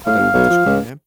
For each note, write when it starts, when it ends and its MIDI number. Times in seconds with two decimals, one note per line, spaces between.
0.06 0.18 45
0.06 0.78 77
0.19 0.28 31
0.34 0.46 35
0.50 0.61 53
0.66 0.79 37